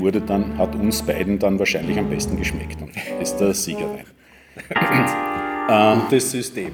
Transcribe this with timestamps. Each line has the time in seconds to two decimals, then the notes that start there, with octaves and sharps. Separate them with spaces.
0.14 D2 A3
1.82 B1 D3 G#3
2.23 D#2
3.06 D#3 G3 B3 D4 C#5
3.70 G#3
4.76 D4 F4 G4 G#4 A#4